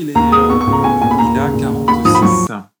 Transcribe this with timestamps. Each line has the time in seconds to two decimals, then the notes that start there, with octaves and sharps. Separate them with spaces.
0.15 D#2 A#5
0.32 G#3 D#6
0.50 B3 C#6
0.61 C#6
0.67 C#2
0.72 A#5
0.84 B3 G#5
1.01 A#2 G#5
1.11 B5
1.18 D#2 A#5
1.36 C#3
1.53 A#2
1.70 A#2
1.88 D#2 B5
2.05 F3 D#6
2.15 B5
2.22 F#3 C#6